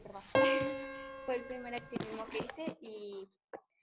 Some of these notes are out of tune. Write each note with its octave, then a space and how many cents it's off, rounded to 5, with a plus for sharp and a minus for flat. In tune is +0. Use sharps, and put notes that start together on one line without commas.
C#4 +0 C5 +30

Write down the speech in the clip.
perdón, fue el primer activismo que hice y